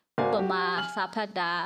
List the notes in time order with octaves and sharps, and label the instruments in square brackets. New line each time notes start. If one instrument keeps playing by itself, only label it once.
[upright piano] G#1 A#3 F#4 D5 F5 G#5
F#4 G4
G#5 F6 F#7